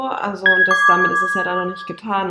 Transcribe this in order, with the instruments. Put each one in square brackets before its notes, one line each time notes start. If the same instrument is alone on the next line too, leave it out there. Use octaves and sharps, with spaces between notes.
[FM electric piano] G#6
[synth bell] D6